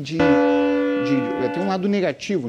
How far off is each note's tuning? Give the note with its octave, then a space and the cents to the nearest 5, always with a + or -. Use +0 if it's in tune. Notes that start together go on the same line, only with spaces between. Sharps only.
D4 -35 B4 +0 F5 +0